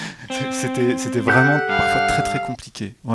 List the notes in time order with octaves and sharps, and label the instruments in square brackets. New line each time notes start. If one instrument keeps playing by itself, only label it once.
[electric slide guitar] C4
[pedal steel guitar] G4 A4 G6 [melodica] F#5
[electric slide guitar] G2 [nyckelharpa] F5